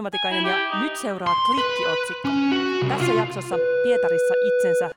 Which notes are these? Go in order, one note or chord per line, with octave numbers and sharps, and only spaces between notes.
G#5
E4
G4
D#4
C6
B4
C#4
F#4
C2
F4
B4